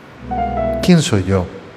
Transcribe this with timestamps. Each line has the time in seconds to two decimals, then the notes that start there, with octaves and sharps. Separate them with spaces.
0.18 C2 B2 G#3 B3
0.31 F#5
0.38 F5
0.57 E5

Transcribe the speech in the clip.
¿Quién soy yo?